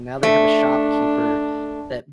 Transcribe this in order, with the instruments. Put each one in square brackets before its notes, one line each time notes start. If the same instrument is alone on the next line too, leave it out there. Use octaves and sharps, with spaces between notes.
[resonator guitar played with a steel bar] A3 [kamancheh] D4